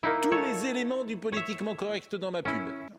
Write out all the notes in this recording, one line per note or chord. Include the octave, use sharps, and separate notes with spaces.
A#3 D#4 E4
A4 C#5
C#5 E5
C#4 E4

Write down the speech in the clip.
tous les éléments du politiquement correct dans ma pub.